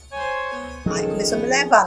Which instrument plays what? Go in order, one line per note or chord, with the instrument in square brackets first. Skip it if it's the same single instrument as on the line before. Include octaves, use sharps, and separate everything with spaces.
[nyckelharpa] C5 G#5 [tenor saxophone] C#5
[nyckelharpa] B3
[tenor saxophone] D#3 [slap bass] F3 C#4 [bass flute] G#4 [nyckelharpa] A4
[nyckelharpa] B3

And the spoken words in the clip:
Aí começou a me levar,